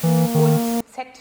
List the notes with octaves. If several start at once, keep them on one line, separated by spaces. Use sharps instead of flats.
E3 A#3
D#3